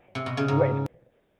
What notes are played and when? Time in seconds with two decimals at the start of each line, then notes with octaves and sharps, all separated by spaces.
0.15 C3
0.26 B2
0.37 C#3
0.48 G#2